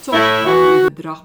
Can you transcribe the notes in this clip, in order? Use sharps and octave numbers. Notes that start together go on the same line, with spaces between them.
A2 E4
E3 F#4